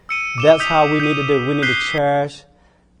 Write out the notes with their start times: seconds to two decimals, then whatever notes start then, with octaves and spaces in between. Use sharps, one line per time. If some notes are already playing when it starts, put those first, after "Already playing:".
0.09 E6 C#7 D#7
0.38 D6 E7 G7
0.60 D#6 G6 B6 F7
1.00 G6 D#7
1.62 F#6 G6 B6 C7 G7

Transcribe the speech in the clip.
that's how we need to do. We need to cherish